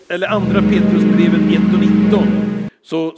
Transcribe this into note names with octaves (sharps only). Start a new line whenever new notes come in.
D#2 B2 D#3 F#3 G#3